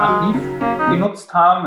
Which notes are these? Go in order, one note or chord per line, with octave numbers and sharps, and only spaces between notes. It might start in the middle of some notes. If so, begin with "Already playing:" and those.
Already playing: D#3 G#3
F#3
C#3
A#3 C#4
D#4
C#3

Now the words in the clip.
Archiv genutzt haben.